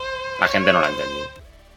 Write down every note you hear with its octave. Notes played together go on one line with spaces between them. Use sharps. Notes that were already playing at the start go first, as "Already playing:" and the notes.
Already playing: C5
C#5
C5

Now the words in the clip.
La gente no lo ha entendido.